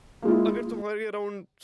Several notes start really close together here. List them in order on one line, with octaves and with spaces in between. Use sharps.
A#3 G#3 F4 E4